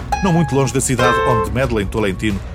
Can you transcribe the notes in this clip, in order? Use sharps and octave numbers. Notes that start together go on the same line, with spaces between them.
G#5
A4 C5